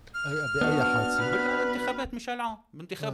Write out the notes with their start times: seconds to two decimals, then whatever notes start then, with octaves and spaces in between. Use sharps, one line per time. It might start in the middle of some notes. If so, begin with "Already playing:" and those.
0.14 F6
0.61 B3 D4 F#4
1.19 B4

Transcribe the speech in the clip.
أي بأي حادثة؟ بالانتخابات ميشيل عون بانتخاب آه.